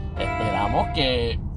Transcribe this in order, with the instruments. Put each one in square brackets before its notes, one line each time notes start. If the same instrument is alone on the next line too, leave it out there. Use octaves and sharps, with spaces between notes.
[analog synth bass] G2 [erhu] E4 [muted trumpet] F5